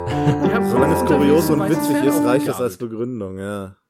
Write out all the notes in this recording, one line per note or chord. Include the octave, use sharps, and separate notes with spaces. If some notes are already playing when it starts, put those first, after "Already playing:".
Already playing: F2
D3
G3
F2
G3
D#3
D4
D4